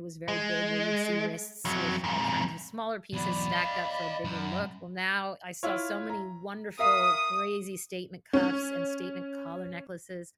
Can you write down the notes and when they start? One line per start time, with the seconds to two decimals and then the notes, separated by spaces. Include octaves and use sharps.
0.28 G#3
1.65 F2 F#3
2.04 F2 G#2
3.13 E2 F#3 D5 B5
3.52 D#5 F5
4.24 F#2
5.63 E4 F4 C#5
6.09 A#5
6.79 A#4 E5 F5 D#6
8.33 C#4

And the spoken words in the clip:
was very big where you'd see wrists with all kinds of smaller pieces stacked up for a bigger look. Well, now I saw so many wonderful, crazy statement cuffs and statement collar necklaces.